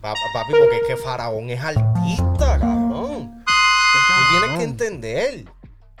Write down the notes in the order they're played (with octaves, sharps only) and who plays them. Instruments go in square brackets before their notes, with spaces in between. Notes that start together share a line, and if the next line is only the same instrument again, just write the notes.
[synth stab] A#5
A#4
[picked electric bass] A2
F3
F2
C#2
A#3
[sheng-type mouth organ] C6 D#6 F#6